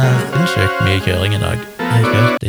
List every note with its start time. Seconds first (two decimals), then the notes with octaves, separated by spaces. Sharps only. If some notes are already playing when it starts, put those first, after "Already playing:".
0.02 A#2 C#3 F#3 G#3
0.32 C#4 F#4 C5 F5
1.00 G#3
1.79 F3 A3 B3 A4 A#4
2.03 B3 D4 E4 F#4 C#5 D5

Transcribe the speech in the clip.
uh, sinnssykt mye kjøring i dag. Jeg har kjørt